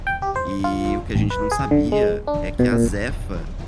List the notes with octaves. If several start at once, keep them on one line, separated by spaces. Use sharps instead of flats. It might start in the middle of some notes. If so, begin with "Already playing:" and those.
G5
G4
C5
F4
A1
B4
G#4
D3
G#3
D4
B2
A#2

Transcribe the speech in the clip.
E o que a gente não sabia é que a Zefa